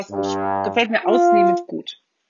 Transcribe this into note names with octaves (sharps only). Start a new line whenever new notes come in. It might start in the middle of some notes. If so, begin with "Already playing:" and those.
G2
F4